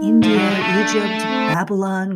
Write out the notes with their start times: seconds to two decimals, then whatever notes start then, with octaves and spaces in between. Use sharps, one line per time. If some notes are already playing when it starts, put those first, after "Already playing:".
Already playing: D#4
0.23 F3
0.36 F#3
0.50 G#3
0.62 A3
0.75 D4
1.28 C4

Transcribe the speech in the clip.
India, Egypt, Babylon,